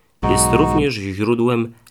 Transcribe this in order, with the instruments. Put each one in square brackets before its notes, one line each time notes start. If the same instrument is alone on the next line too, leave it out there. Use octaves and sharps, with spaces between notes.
[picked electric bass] B1 G#2 [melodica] D#4 F#4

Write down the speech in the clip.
jest również źródłem